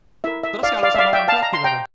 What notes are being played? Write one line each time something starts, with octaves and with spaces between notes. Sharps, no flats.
E4 A#4 E5
E5
D5 F5
D5 F5
E5
D5 F5
E5 G5
F5 A5
A#5
C6
G5 A#5